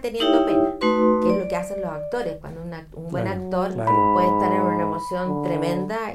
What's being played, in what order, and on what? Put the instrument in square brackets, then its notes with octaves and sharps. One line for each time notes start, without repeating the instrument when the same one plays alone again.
[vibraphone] D#4 E4 G4 C#5 E5 G5
A3 D#4 F#4 B4 C6
D5
[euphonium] F#3
[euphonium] G#2 [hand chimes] B5
[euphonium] D3